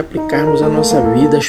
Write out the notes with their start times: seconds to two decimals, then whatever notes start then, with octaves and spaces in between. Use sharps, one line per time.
0.17 D#4
0.32 A#4
0.47 A#4
0.62 A3
0.77 A#3
0.91 A#3
1.05 A4
1.21 A4